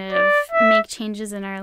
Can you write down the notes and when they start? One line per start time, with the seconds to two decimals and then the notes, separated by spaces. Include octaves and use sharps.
0.13 D5
0.51 E5